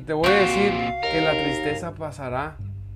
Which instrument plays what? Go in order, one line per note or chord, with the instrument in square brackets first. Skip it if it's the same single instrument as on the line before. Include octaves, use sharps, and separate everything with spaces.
[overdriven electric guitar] A#2 C4 [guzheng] F#4 G5 [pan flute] F5
[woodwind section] D#2 [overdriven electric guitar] A#4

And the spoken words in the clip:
te voy a decir que la tristeza pasará.